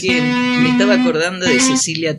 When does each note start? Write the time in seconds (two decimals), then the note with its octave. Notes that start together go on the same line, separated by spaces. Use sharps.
0.09 B3
1.46 B3
1.59 C4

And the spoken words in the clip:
que Sí. me estaba acordando de Cecilia